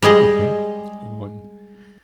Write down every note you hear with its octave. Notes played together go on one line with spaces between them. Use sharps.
G3 G#3 G#4 D#5